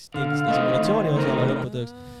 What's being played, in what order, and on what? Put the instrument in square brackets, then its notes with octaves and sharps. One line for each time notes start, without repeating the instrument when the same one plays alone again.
[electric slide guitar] D3 [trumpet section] F5
[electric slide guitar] A3 C4 D#4 [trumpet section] D#5
[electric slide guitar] D#3 [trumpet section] C5
[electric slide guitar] A3 C4 D#4 [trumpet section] A#4